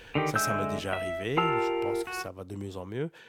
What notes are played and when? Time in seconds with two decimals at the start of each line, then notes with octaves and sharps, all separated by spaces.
0.15 D3 D#3 G4
0.35 D3 G#3 E5 E6 G6
0.93 E5
1.37 F4 G4 A#4 A5 E6
2.07 F#4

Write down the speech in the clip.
Ça, ça m'est déjà arrivé. Je pense que ça va de mieux en mieux.